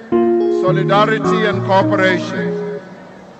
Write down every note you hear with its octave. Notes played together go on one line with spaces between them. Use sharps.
A#3 F4
G#4
D#3
C#4
F3 F#4
A#2
A#2 D#4
A#3
F3 G#4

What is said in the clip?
solidarity, and cooperation.